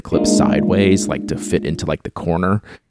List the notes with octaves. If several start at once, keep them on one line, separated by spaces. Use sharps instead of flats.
G#3 A#3 D4 D#4 F4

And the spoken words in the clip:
clip sideways like to fit into like the corner